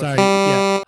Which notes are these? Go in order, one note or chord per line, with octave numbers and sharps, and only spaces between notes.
G3